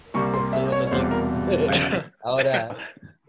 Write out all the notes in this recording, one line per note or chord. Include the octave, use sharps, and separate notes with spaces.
C2 C3 G3 A#3 C#6
C6
E5
C#5
C#5
E1 E2 C3 G3 C5
A#4
E1 E2 C#3 F5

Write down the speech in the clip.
estoy dando clic. ahora